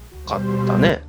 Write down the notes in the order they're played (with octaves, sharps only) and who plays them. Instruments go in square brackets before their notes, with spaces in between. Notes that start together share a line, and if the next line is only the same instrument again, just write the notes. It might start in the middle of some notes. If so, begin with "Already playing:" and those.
[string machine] B2 G3 C5